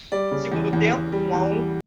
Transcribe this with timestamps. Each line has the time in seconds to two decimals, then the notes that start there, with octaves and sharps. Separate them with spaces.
0.12 G3 D5
0.31 C#3
0.52 E2
0.73 E2
0.92 E2
1.12 G3
1.33 E2
1.53 G3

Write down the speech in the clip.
Segundo tempo, um a um,